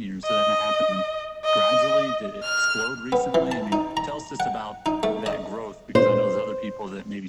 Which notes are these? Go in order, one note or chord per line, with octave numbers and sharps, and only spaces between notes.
D#5
D#5
F6
B3
E3
A5
D#4
A#5
F#5
D#4
A3
D#5
C5